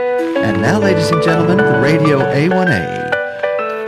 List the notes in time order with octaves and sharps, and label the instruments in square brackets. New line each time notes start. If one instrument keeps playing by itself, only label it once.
[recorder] E4
[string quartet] D2 D3 [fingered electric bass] G#2
[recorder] B4
[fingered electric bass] A#2 C#3 F#3 [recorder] E4